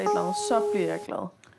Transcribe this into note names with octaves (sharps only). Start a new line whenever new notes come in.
G#4